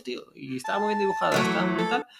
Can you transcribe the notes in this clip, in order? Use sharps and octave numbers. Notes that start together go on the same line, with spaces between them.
A5
E3 F#3 A3
A4